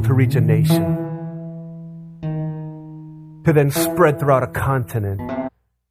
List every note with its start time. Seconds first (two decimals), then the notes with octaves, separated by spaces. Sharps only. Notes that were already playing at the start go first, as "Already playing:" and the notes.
Already playing: A2
0.31 D#3
0.70 E3
2.22 D#3
3.75 E3
5.19 B2
5.29 C3